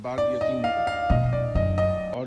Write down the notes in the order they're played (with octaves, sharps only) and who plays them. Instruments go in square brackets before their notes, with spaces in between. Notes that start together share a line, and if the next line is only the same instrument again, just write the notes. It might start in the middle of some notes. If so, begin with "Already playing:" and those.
[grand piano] D5
D#5
F5
F5
[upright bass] B2 [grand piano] D#5
[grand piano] D5
[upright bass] F#2 [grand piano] D#5
[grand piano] D#5